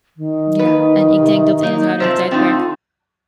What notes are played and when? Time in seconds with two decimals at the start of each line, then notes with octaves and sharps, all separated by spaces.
0.17 D#3
0.59 A#3 B4
1.16 C3
1.63 A#3 D#4
2.00 C3 F3 C4 F4 C5
2.31 D3 A3 C4 D#4